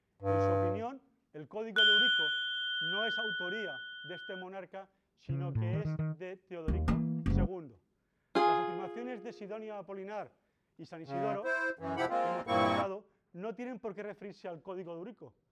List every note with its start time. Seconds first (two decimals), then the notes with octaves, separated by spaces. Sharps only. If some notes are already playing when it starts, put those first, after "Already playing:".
0.22 G2
1.76 F#6 G7
5.29 C#3
5.55 A2
5.73 D#3
5.85 D#3
5.99 D#3
6.68 D#2
6.88 E3 A#3
7.26 F#1 G3
8.35 F4 G#4
11.06 C#3
11.44 E4 C5
11.79 F#2 E3
11.97 C3 F3 E4 G4 F#5 B5
12.09 G#3 A#3 C4 F4
12.47 G2 A#2 A#3 C4 E4 C#6